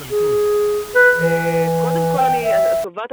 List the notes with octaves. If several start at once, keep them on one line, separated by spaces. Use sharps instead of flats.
G#4
B4
E3
G5
E5